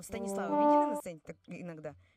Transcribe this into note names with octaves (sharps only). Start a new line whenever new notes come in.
G3
D4